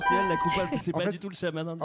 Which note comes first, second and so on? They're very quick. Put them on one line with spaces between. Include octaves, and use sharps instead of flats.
G5 B5 A#5